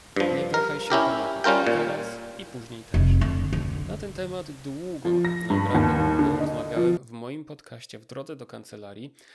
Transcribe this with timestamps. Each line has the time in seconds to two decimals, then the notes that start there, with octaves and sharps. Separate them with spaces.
0.16 G2 F3
0.54 A#4
0.90 C#4 E4 G4 A#4
1.44 G3 C#4 F4 A#4 G5
1.67 A#2
2.94 F1
3.21 D3
3.53 D3
5.05 F3
5.25 A#6
5.50 G2
5.74 D#2
6.19 D3
6.40 D#5
6.77 F3